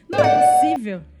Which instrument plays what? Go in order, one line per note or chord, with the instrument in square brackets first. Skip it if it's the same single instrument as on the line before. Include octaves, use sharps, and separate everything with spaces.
[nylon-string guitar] C5
D5
F#5